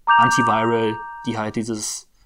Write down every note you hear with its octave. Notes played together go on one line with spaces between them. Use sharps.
A#5 D6 G6 F7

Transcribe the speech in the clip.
Antiviral, die halt dieses,